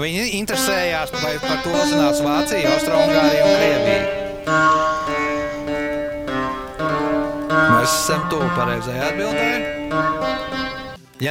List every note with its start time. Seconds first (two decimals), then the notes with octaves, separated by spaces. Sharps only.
0.52 C4
1.13 B3
1.43 C4
1.73 D4
2.34 D4
2.64 D#4
2.95 D4
3.08 D#4
3.22 D4
3.44 G3
3.56 G#3
3.86 G3
4.47 D#3
5.07 D3
5.67 D3
6.27 C3
6.79 D#3
6.89 D3
7.50 D#3
8.10 F3
8.40 F3
9.01 D3
9.31 D3
9.91 D#3
10.21 C4
10.52 C4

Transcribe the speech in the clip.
viņi interesējās, vai par to uzzinās Vācija, Austrumgārija un Krievija. Mēs esam tuvu pareizajai atbildēji. Ja